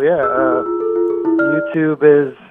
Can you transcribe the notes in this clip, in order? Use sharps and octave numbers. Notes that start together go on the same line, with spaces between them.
G#4 E6
E4
G#4
F4
A4
F4
G#4
E4
D5 F6
D5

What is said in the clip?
Yeah, uh, YouTube is